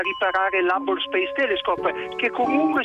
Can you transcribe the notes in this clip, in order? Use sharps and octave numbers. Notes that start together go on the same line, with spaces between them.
C6
C#4
C#5
F#4 A4
D4 D#4 G5 C#6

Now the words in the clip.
riparare l'Hubble Space Telescope che comunque